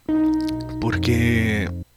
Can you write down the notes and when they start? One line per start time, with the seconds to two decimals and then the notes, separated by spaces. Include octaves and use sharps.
0.08 B1 D#4
0.51 B1
0.93 F2
1.35 F2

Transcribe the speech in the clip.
Porque